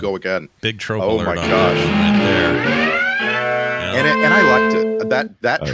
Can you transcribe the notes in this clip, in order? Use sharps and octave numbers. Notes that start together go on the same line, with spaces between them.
D#3 A3 F4 A4
F#3 G#3
D4 F4 G#4
A#3 G4 C#5
B2 A3
A3 C5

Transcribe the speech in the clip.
go again. Big trope Oh alert my on gosh. that one right there. Yeah. And it, and I liked it. That that Oh, yeah.